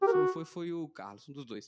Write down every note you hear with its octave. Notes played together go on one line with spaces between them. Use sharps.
G4
A#4
F#4